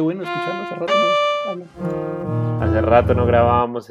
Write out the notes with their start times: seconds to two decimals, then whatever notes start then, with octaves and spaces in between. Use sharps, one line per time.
0.24 F4
0.87 D5
1.77 D#3 F3
2.26 A#2 D#3
2.60 F2 E4
2.96 E2 G#2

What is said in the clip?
bueno escucharlo, hace rato no nos hablan. Hace rato no grabábamos